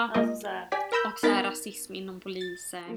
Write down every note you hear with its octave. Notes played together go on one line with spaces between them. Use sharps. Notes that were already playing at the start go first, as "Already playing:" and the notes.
G#3 A#3 F4 A#4 D#5
G4 D5 G#5 B6
A#4 A#5 B5 E6 G6
B3 D#4 A#4 A6 B6
A6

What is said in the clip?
Alltså så här, Och så här rasism inom polisen.